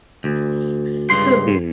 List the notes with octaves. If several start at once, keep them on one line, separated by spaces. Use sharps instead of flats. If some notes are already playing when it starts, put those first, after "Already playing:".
D2
C#2 G2 C6